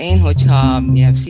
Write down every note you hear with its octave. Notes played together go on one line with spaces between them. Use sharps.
F2
C3
C#2 C4
C3